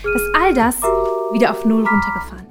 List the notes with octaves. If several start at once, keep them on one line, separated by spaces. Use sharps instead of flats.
G#4 F6 D#7
F#4 G4 A#4 E5 A#5 D6
A#5 B5 D6 F6 B6